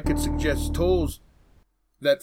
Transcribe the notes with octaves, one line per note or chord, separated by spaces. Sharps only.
D#1 D4